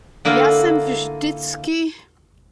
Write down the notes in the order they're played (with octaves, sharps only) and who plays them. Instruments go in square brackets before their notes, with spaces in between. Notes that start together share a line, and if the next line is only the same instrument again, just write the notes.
[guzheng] D3 A#3 E4 F4 F5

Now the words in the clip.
Já jsem vždycky,